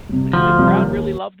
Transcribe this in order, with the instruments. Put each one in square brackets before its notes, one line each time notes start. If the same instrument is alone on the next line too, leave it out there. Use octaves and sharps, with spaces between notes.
[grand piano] C3 G3
[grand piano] D2 [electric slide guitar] F3
[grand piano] C3 G3
D#2